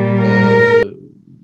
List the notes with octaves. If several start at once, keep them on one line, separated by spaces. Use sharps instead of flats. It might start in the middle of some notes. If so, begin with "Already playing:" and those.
Already playing: A#2 G3
A#4